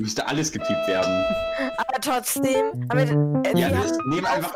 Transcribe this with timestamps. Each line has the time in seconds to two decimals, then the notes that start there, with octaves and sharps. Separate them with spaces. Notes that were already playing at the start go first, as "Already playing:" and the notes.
0.61 E5
2.36 C#4
2.55 A4
2.74 B2
2.93 D3
3.11 D3
3.35 C4
3.54 F3
3.68 F#2
3.84 E4
3.99 D#6
4.24 A#5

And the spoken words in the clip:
müsste alles gepiept werden. Aber trotzdem, haben wir, äh, Ja, wir nehmen einfach